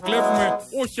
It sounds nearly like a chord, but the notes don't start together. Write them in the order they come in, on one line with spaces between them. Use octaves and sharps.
F#3 E4 B3 G#3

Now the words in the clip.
κλέβουμε όχι